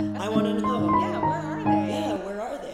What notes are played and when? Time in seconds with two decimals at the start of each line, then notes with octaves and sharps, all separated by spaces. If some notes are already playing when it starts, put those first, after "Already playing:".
Already playing: G#2
0.35 G#3
0.64 C6
0.78 G#2
0.88 C6
0.93 B5
1.23 D#3 A#5
1.65 G#2 G#5